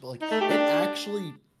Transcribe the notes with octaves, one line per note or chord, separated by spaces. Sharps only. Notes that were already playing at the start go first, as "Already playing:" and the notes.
D#4
A3
G4
D4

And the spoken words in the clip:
but like it actually